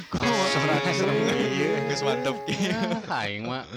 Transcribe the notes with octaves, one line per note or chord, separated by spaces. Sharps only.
G#4 C#5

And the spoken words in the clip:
Sorana serem Iya, kieu. geus mantep. Ya, kaing mah.